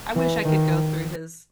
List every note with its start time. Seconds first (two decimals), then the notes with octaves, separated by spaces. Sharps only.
0.16 E3
0.44 D#3